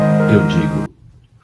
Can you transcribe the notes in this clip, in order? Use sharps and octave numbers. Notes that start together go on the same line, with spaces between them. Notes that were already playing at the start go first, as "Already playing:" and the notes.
Already playing: G#2 D#3 G#3 C5 D#5
A#4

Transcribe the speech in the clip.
eu digo: